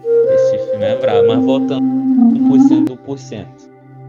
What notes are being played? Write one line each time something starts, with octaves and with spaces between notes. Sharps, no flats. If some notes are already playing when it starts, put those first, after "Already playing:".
A#4
C5
C5
C#5
C5
C5
A#4
C4
C4
A#3
C#4
C4
C#4
D#4